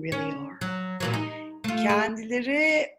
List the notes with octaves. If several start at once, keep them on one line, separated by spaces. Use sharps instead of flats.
C#4
F#3
A#2 E3 F#3
D#4
A3 F4
G#4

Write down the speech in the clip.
really are. Kendileri